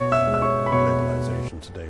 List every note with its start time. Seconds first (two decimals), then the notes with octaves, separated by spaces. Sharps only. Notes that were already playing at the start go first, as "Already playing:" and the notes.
Already playing: B2 C#5 C#6
0.12 E5 E6
0.27 G#3
0.34 E6
0.42 C#5 C#6
0.66 B5
0.72 B2 C#5 C#6